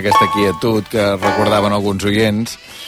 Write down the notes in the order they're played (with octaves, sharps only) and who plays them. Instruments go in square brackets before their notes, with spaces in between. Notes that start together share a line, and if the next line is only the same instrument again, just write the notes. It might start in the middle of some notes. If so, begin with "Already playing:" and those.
[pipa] A5 C#6
F#3 G#3 D4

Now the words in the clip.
aquesta quietud que recordaven alguns oients